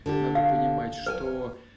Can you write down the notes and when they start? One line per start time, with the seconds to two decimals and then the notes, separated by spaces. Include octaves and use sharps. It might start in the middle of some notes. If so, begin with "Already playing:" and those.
0.06 D3 D4 G4
0.35 F5
1.06 B4 C#5 G5 G#5